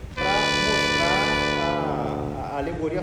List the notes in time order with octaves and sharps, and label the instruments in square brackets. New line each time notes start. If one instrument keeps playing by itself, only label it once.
[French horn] D2 [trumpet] B4 [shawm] D5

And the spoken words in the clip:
para mostrar a, a alegoria